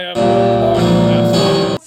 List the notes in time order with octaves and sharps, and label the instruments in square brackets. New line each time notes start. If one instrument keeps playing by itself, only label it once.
[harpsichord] C2 A#2
A#1 G#2 E3
C2 C3 D#3 C#4